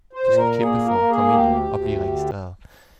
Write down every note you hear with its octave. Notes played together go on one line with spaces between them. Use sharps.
C5
A#2
A#4
A#3 G#4
A#4
A#3
G#4
D2 G4
D2
D3